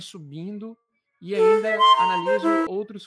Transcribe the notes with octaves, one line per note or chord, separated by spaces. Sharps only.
A4
E5
C6
A#5
C5
E4